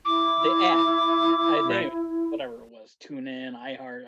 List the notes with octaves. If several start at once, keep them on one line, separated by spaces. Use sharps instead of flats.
E4 D6